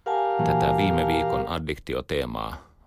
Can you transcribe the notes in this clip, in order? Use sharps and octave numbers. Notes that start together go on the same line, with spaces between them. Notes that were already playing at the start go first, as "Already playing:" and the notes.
G4 A#4 F5 F#5 G#5 A5
A#2 E3 F#3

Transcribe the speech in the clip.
tätä viime viikon addiktioteemaa,